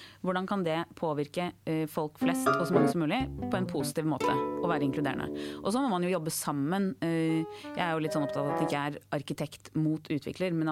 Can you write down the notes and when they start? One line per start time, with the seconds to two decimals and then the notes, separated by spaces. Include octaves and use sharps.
2.21 C4
2.46 C#3 E5 D6 D#6 F6
2.73 C#3 A3 B3 C#5 F5
3.20 C#2
3.38 G2 B3
3.54 B2
3.66 F3
3.80 D3 B3
4.20 D2 A4 B4
7.29 G#4
7.64 D4
8.04 G3 D#5
8.48 E3 F#3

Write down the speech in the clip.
hvordan kan det påvirke eh, folk flest og så mange som mulig på en positiv måte og være inkluderende. Og så må man jo jobbe sammen. Eh, jeg er jo litt sånn opptatt av at det ikke er arkitekt mot utvikler, men